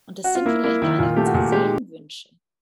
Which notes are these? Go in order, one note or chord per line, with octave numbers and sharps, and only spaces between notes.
F#4
F4
A#3 E4
A#3 E4
D#3 E4
A#2 F4
A3 G4
F#4
A#2
G#3 G4